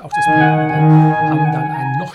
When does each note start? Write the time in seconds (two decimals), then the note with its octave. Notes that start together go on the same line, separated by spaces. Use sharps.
0.12 G#5
0.26 D#3
0.41 F#5
0.70 D#3 G#5
1.45 F#5
1.57 G#5
1.74 A#5
1.78 G#5